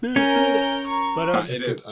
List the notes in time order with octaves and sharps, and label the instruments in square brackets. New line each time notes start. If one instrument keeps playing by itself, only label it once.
[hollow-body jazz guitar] C#4 [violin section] A#4 C#5 G6 [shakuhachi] G#5
[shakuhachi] A#5 [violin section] C#6